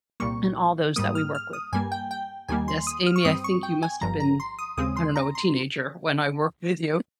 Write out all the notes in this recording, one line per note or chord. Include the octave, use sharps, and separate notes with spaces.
C2 A#2 G3 A#3 C#6
G#2 G3 A#3 D#6
F6
F6
D#6
G2 G3 A#3 G#5
G5
G5
D#2 D#3 G3 A#3 G#5
C6
D#6
F6
C#6
G2 G3 C4 D#6
C#6
G5
G#5
G1 G2 F3 A#5
A#5
C6
D#6
D#2 C#3 G#3 C4 D#6
C6
A#5
C6